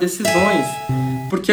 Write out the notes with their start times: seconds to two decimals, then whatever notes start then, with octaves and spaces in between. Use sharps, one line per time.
0.25 E5 G#5
0.89 C3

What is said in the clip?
decisões, porque